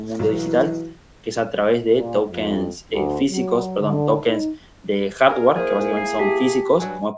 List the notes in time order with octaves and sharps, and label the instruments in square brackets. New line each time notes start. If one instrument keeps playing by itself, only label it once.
[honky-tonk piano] B1 F#3 [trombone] E3
[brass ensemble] A#2
F2
D2
F#3
D3
D#4
[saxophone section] G#4 A#4
[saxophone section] A#3 E4 G#4 [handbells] A#4 C5
[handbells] C7
G4 A5 B6
[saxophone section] G2 F#3 [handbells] G#5